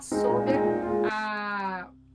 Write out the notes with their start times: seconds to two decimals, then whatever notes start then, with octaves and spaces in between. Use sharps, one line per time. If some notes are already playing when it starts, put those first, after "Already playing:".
0.11 G#3 C4 D#4
0.29 A#2
0.47 G#3 C4 D#4
0.65 A#2
0.82 G#3 F4